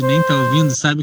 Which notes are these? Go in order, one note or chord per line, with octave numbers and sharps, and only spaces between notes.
C5